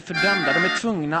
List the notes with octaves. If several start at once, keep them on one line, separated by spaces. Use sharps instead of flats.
A3 D4 F#4 F5 G5
D#5 F5